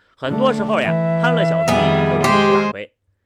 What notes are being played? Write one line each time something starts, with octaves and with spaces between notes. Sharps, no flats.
D3 A3
E3 E5
F2 D#3 G3 B3 G#4
G#3 G4 C5